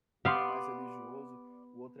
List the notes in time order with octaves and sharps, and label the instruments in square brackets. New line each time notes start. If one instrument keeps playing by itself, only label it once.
[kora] B3 [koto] G4 F5 [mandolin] D5 C6